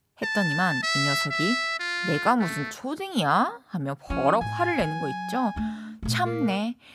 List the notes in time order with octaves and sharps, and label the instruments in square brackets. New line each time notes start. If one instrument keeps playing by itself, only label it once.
[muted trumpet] A5
E5
E5
F4
A3
[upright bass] F3 [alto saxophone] C#4
[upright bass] A2 [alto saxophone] G#5
[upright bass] F#3
A3 D4
A#2 A3
[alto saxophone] A#3